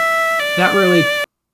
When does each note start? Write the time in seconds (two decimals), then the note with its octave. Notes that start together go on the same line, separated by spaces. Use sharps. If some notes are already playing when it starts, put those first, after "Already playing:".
Already playing: E5
0.39 D5